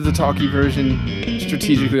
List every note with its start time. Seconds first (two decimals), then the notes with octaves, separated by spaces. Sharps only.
0.04 E2
0.19 F#2
0.39 F#2
0.62 D#2
0.76 G#3
0.90 A#1
1.06 G2
1.27 A#3
1.41 F#3
1.63 G#3
1.76 A2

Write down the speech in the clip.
the talkie version strategically